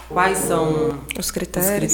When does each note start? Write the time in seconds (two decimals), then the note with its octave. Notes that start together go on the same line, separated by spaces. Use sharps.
0.10 D#3 G#3
0.40 C#3 E3 A#3
0.70 C#3 E3 A#3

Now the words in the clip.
quais são Os os critérios.